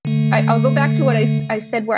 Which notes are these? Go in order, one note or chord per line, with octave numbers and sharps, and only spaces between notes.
D3 A3